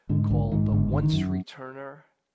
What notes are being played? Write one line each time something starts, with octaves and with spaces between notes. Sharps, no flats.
G#2 D3
A#1 D3
G#2 D#3
G1 D3
D3
D#3
F#2